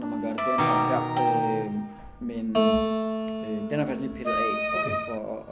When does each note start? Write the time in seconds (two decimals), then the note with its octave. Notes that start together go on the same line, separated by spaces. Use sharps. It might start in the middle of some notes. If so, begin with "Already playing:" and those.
0.01 D4
0.38 D5 E5
0.58 B2 D#3 A#5
1.16 G5
2.55 A3
4.25 D#5